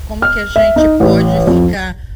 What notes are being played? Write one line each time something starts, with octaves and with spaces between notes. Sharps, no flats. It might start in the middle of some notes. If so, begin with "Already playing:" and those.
F6
E5
D#4
A1
F2